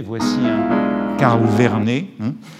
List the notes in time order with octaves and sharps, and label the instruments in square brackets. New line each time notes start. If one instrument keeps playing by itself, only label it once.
[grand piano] B1 B2 G#3 D#4
E4
F4
B1 B2 G#3 D4 E4
B1 B2 G#3 D#4 F4
F4 G4
F#4 G#4
E4 F#4